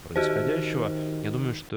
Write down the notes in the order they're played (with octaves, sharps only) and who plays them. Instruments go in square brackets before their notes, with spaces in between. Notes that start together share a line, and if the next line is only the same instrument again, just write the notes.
[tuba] D#3 [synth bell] F#4 G4 C5